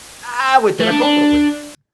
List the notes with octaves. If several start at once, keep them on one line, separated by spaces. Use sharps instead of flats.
A3
D4
D4